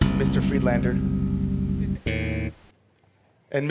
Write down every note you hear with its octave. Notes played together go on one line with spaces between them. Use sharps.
F#1 C2
D#2 A2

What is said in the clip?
Mr. Friedlander. And